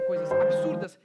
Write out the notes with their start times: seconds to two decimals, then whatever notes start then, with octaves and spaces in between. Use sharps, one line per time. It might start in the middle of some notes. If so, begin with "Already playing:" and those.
Already playing: C5
0.15 D#3 G3
0.31 C5
0.45 F3 G#3